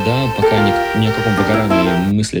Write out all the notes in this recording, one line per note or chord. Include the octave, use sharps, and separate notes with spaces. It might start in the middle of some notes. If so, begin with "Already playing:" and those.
Already playing: A4 C5
C5
G4 A4 A#4
F4
G4 A#4
D4
E4
E4 A4 C5
G4 A#4